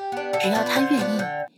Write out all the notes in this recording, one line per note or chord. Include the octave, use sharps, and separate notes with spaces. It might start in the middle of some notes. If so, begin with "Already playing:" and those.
Already playing: G4
B3 D4
D3 A4
B4
F3 B3 D4 C5
B4
D3 C5
F3 B3 D4
D3 G5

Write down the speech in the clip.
只要他愿意，